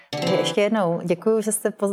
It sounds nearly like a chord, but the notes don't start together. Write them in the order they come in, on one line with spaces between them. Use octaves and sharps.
D3 G4 C4 E3